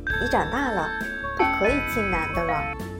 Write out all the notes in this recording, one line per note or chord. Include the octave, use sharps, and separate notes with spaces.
G6 G#6
C#4 A5 E6 C#7
D#5 D#7
F5